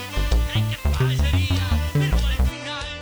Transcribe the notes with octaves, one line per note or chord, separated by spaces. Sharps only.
G#1
A#1
A2
D2
C3
D2
F#2
F#2
D#2
D3
A#1
C2